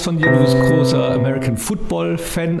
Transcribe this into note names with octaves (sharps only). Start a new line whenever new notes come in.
C3 B4 A#6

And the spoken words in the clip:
von dir, du bist großer American Football-Fan